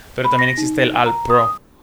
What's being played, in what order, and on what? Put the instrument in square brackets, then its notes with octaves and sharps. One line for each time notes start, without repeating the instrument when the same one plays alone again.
[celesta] B5
A#6
D#4
A#5
D#6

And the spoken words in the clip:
Pero también existe el All Pro.